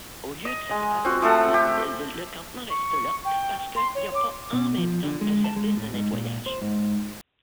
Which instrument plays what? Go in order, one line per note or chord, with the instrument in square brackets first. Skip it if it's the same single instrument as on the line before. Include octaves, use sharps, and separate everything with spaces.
[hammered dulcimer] D#5
G#3
C4 F4 F#4
F3 A3 A4 F#5
G4
[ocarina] C#6
G5
C6
C#5
D6
[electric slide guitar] B2
F3
D3
G#3
A5
G#3
A2
G#2
A#2
C5
G#2